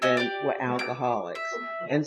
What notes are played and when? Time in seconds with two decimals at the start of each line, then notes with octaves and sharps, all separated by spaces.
0.02 F#4 D#5 G#5 E6
0.17 G4 D5
0.79 D6
1.35 E5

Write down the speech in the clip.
been, were alcoholics. And